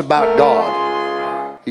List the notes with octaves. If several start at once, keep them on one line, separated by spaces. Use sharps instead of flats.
A3 A#4
C#2 F4 G#4 C6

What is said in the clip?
about God. He